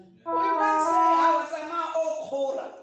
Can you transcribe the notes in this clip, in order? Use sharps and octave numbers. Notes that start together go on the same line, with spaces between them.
E4
D#4
E4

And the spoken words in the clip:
You can say ha wa tsamaya o kgora